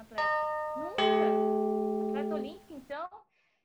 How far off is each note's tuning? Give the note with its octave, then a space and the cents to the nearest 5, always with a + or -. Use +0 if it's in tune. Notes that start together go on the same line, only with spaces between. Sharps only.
D#5 -35 A#5 -30
A3 -40 G4 +0